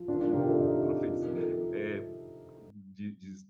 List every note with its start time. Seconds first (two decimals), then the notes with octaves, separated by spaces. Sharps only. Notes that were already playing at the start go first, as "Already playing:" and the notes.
Already playing: F3
0.08 D#3 D4 F4
0.21 D4 F4
0.34 C3 G4 A#4
0.46 F4 A4
0.59 C3 D#4 G4
0.84 D#3
1.09 F3
1.23 A#4
1.35 F3 A4